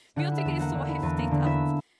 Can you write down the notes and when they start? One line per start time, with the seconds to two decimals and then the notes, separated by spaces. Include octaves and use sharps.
0.16 D3 F#5
0.32 E4
0.38 E5
0.45 E2
0.59 A#3 F#5
0.74 D3
0.89 E4
1.03 E2
1.17 A#3
1.31 D3
1.46 E4 E5